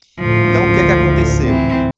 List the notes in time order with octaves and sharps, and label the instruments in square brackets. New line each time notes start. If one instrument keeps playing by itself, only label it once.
[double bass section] G#1 D2 A2 [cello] F3
[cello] E3 C4